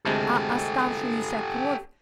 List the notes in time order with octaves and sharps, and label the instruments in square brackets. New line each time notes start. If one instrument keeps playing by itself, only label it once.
[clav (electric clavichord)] D2 C3 G#3 [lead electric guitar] G4 A4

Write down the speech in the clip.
а оставшуюся кровь